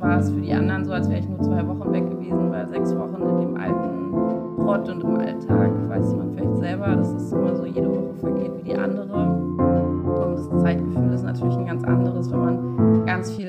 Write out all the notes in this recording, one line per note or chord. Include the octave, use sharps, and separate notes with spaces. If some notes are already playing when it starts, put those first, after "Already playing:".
G2 D3 A3
G2 D3 A3
G2 D3 A3
G2 D3 A3
F3 B3 E4 G4
F3 B3 E4 G4
F3 B3 E4 G4
F3 B3 E4 G4
E3 A3 C4 F4
E3 A3 C4 F4
E3 A3 C4 F4
E3 A3 C4 F4
A2 F3 B3 D4
A2 F3 B3 D4
A2 F3 B3 D4
A2 F3 B3 D4
E3 G3 C4 G4 B4
E3 G3 C4 G4 B4
E3 G3 C4 G4 B4
E3 G3 C4 G4 B4
F2 D3 F3 C4 F4
F2 D3 F3 C4 F4
F2 D3 F3 C4 F4
F2 D3 F3 C4 F4
B2 B3 F4
B2 B3 F4
B2 B3 F4
B2 B3 F4
A2 E3 A3